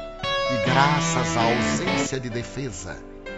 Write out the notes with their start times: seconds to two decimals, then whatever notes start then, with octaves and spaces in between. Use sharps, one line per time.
0.24 C#5
0.66 E3
1.40 D3 A3
1.87 C#4 A4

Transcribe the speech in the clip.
e graças à ausência de defesa